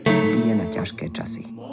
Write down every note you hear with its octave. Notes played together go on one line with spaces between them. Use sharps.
C#3 F#3 A3 D#4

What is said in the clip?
Bije na ťažké časy.